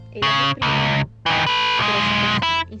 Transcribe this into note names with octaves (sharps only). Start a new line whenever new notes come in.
C#3
C#2
D#3 E3
A4 B4
B1 G#3
E4